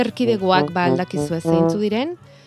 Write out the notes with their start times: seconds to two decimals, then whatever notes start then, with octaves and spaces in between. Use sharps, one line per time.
0.24 A#2
0.55 D3
0.85 C3
1.15 D3
1.45 E3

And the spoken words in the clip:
erkidegoak ba aldakizu zeintzu diren,